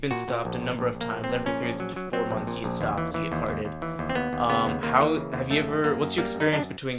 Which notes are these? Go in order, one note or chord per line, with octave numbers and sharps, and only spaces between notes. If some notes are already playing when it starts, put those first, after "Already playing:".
A#2 F#4
A#2
A#1
A#2
A#1
A#1
A#3
A#2
C4
A#1
A#2 C#4
A#1
F#3
F#3
F#3 C4
A#1
A#2
A#1
D#2
E3
E3
D#2
D#2
D#2
E3
D#2
C4
D#2 B3
D#2
C#3 B3
D#2
D#2 A#3
E3
C#3
D#2
F#2 A3
F#2
F#2 A#3
F#2
G3 A#3
F#2
D#4
F#2 D4